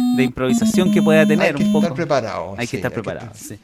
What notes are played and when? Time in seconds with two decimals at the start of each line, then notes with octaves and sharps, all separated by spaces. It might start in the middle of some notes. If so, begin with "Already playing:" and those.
Already playing: B3
0.50 A#3
0.62 A3
0.74 G#3
0.86 G#3
1.60 G#3